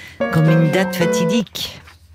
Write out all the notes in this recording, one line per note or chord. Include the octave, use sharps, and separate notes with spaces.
A#3 C#5
F#3 C5
F#3
A3 B4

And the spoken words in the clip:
comme une date fatidique.